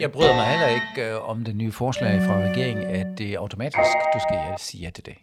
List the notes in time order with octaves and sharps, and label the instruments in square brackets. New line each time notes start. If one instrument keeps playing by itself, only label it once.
[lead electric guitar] A3 A5 [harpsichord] D#4 F#4 C5 [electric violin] A#6
[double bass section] F#3 [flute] D5
[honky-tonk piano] D#5 G5 A#5 C7 C#7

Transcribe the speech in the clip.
Jeg bryder mig heller ikke øh, om det nye forslag fra regeringen, at det er automatisk, du skal ja, sige ja til det.